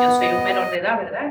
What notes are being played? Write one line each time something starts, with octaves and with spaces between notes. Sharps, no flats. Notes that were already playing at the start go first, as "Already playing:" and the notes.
Already playing: B3
D#5